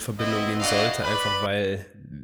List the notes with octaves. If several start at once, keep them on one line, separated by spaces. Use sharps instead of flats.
B3 C4 E4 D#5
D4 E4 F#4 D#5 F5
B4 D5 B5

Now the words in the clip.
Verbindung gehen sollte, einfach weil